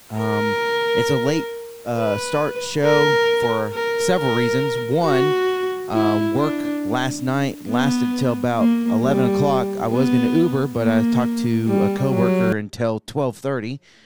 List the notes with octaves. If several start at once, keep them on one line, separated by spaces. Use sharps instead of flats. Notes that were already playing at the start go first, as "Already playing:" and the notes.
A#4
B4
A#4
A#4
A#4
F#4
E4
D4
B3
A#3
G3
B3
A#3
G3
F#3